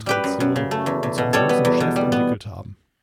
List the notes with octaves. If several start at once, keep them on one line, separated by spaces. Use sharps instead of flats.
G3 G4 B4
F#2
F#2
C#3
A3
E2
E2
B2
G3 A4 C#5
B3
E2
B2
G3
B3